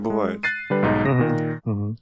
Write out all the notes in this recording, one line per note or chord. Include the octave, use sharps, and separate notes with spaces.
G#3
F#6 A6 C7 D#7
D3 G3 B4
B1 G#2 D#4
A#6
A#2 D#3